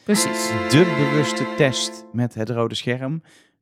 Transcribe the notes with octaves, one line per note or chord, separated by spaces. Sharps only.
A3 E4 F4 A4 C5 F5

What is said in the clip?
Precies. De bewuste test met het rode scherm.